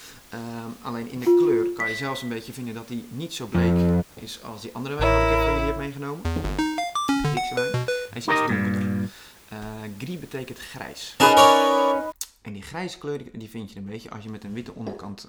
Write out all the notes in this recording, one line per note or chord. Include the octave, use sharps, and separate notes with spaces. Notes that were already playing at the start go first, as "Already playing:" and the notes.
F4
B6
F2
A1 E4 A#4 C#5
E2
G1
D#4
F5
D6
C#4
D3
F#5
B4
B2
B4
D#4 G4 A#4 D5 D#5
G2 A#2
C#4 D#4 G#4 A#4 B4 D#5 A5
A#4 C#5 D5